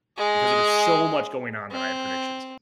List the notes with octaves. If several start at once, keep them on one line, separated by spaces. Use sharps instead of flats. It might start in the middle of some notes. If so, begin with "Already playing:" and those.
G#3 G#4
C4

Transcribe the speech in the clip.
because there was so much going on that I had predictions.